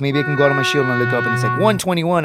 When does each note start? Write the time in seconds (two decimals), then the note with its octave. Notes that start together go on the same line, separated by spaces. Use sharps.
0.13 F#4
0.36 F#4
1.00 B2
1.33 B2